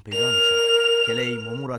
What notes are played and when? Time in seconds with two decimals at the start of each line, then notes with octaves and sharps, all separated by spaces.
0.12 A#4 F7